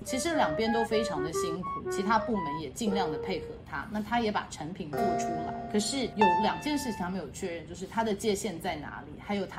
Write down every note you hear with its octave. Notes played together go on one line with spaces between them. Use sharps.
D5
D#5
G#5
D5
F#4
G4
C#6
F#4
D#5
B5
A4 A#4
C3 A#3
A5